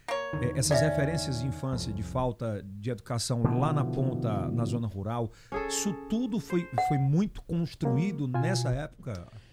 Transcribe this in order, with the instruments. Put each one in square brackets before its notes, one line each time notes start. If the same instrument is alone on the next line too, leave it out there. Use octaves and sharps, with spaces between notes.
[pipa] A#3 C#5
[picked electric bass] E2 D3 D#3
[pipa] C3 C#4 [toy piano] D5 E5
[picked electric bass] C2 F2
[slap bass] B2 D3 E3 F3
[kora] C#4 G#4 A4
C5
[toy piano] F#5
[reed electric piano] F#3 G#3 A#3
[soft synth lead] B2 [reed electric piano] F4 G#5